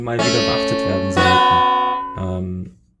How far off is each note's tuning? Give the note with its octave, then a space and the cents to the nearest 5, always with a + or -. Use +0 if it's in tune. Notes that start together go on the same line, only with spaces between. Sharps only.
A3 +0 C#4 +0
B3 +30 F#4 -15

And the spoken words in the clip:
mal wieder beachtet werden sollten. Ähm,